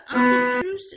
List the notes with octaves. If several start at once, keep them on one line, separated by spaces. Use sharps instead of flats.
B3